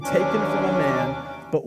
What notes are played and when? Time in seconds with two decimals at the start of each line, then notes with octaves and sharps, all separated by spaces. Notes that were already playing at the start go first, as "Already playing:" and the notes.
0.01 D#2 E3 F#3 C#4 D4 D6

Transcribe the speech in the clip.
taken from a man, but